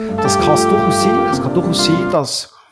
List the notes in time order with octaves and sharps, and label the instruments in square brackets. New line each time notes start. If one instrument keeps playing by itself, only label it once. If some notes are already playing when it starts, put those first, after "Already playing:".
Already playing: [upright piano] A3
G2
[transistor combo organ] A4
[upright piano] G2 [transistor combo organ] G4
[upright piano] F3
A3
G2
G2
F3
A#3
C3
D4
G3
[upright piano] A#3 [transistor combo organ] F4
[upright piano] C3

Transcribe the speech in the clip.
Das kann es durchaus sein. Es kann durchaus sein, dass